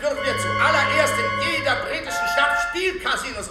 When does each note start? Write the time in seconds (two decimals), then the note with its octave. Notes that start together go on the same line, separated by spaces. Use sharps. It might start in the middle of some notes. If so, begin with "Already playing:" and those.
0.16 G#2 C#5 C6 C#6 F#6
2.07 F5 A5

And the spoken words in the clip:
würden wir zuallererst in jeder britischen Stadt Spielcasinos